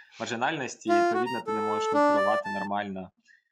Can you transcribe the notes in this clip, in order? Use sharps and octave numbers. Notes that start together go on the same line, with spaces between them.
F4
F#4
A#5
A4
D4
D5
A5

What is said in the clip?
маржинальності, і відповідно ти не можеш конкурувати нормально